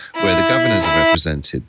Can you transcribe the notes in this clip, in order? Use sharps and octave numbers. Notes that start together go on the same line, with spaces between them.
E4
E4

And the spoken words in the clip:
where the governors are represented.